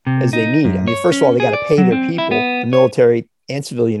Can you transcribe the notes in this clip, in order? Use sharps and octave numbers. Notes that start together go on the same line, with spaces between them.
C3
D#4
F#2
C#5
C#4
G#4
D5
F#3
C4
E4
B3
C#5